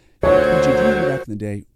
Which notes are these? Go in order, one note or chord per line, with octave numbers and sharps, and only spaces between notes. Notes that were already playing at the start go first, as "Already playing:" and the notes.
D2 A#2 F#3 C5 C#5